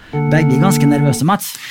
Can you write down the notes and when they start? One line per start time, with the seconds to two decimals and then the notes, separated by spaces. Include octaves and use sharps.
0.13 D3 A#3 A4 F#5